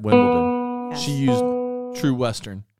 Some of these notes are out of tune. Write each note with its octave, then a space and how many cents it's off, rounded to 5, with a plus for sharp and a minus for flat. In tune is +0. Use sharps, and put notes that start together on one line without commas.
B3 -15
B3 +5